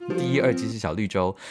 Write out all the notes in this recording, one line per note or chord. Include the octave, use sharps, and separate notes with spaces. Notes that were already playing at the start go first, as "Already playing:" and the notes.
Already playing: F4
F3
C4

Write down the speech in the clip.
第一、二集是小绿洲，